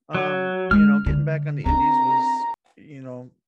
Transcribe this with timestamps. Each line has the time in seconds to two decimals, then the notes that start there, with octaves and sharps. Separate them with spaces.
0.15 F#3
0.71 G#3 F6
1.06 D3
1.66 C4 D4 A#5